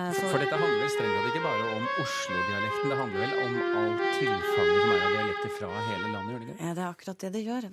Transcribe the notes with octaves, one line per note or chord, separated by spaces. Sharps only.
G4
G#4
A#4
C5
C#5
C5
G#4
G4
F4
G4
G#4
A#4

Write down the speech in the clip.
så... For dette handler vel strengt tatt ikke bare om Oslo-dialekten, det handler vel om alt tilfanget som er av dialekter fra hele landet, gjør det ikke? Ja, det er akkurat det det gjør.